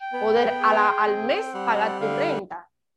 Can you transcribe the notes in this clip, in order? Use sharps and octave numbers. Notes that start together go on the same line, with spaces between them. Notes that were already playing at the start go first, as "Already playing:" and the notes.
Already playing: G5
B3
G#4
C4 G5
G3 F#5
D3 F5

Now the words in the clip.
poder al mes pagar tu renta.